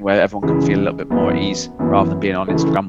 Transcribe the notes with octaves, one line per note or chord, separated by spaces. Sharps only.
C#3 E3 G#3
F#2 E3 B3
F#2 E3 B3
C#3 E3 A3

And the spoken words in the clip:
where everyone can feel a little bit more at ease rather than being on instagram